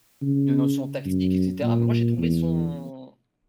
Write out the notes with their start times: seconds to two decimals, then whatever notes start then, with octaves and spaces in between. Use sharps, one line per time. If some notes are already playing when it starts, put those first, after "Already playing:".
0.22 C#3
1.06 F#2
1.63 A#2
2.18 E2